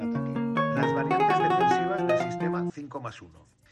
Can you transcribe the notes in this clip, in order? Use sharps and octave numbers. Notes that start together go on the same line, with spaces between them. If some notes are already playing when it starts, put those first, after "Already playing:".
Already playing: A#3
C#3
A#3
D#2 C#5
C#3
A#4
D#2
F#4
D#2 G#4
F#4
F3 G#4
F#4
F2 G#4
F#4
F3
F3
D#5
F3 F5
F3